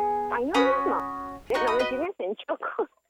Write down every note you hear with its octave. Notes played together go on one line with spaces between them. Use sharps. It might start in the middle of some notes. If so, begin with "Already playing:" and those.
Already playing: B3 G#4
C#4 F#4 B5 D#6
B3 D#4 F#4 C#6 F#6
B5 D#6
B4 D#5